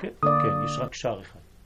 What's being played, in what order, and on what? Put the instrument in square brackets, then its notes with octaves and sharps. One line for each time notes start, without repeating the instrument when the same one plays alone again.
[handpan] D3 A#3 D5 [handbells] D#6